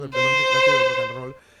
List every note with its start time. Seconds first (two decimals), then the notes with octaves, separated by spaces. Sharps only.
0.14 C5